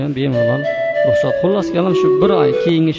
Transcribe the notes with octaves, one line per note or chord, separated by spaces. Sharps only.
D5
E5
D5
C#5
E4
F#4
A4
B4